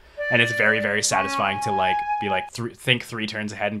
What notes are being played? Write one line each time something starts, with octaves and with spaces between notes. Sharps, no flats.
D5
C#4
G#5